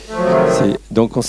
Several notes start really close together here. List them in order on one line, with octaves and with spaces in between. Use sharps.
A3 F3 F#3 C3 D#3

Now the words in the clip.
c'est donc